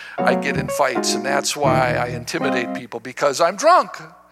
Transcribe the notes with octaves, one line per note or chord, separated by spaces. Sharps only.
F#3 A3 B3 F#4 C#5 F5
D#2 C#3 G3
C#5
G#3 D#4 F4 F#4 F5
D2 A#2 D#3 F4 D#5
G3 C4 D#5 F5